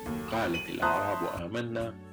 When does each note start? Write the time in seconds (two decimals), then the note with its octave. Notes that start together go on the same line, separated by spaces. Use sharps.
0.06 D#2
0.54 D#7 F#7
0.82 C5 E5 A5 A#5 D#6 F#6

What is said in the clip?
قالت الأعراب آمنا